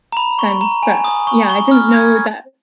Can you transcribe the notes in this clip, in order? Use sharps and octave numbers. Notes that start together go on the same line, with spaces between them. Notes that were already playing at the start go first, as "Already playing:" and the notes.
A#5
B5
C#6
A#5
G#5
D#6
C#6
C#6
F6
G#6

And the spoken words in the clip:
sense. But yeah, I didn't know that